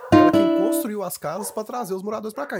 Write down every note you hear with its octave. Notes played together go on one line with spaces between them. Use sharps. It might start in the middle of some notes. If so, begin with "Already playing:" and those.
D#4 F4
D4 E4